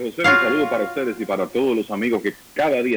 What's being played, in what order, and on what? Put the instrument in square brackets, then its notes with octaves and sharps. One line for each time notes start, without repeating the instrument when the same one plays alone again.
[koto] F4 F#4 C#5 F5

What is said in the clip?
José, mi saludo para ustedes y para todos los amigos que cada día